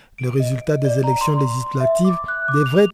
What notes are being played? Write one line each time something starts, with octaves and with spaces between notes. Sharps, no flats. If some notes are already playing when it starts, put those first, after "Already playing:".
D7
D#5
D5
A#5
C6
E5
D6
F#6
D6
F7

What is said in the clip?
Le résultat des élections législatives devrait